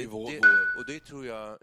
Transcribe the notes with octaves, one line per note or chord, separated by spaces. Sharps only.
F#6